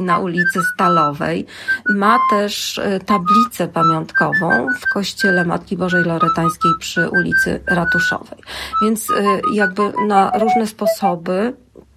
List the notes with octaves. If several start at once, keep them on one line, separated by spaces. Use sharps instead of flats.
C6
A6
G6
E6
F#6
E6
G6
F#6
C6
C6
D#6
E6
G6
A6
G6
F#6
G6
G6
F#6
D#6
E6
D#6
E6
F#6
G6
G6
G6
F#6
E6
D#6
C6
D#6
F#6
C6
B5
G5
F#5
E5
F#5
E5
G5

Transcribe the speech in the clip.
na ulicy Stalowej. Ma też y, tablicę pamiątkową w kościele Matki Bożej Loretańskiej przy ulicy Ratuszowej. Więc jakby na różne sposoby